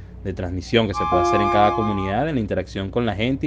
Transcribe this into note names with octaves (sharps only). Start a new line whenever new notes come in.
G#5 C6 D6
F4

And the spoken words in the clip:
de, transmisión que se puede hacer en cada comunidad, en la interacción con la gente